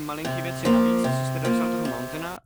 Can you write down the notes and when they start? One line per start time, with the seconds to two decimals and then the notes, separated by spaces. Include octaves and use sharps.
0.25 C3
0.65 F3 A#3
1.04 C3
1.45 F3 A#3
1.85 C3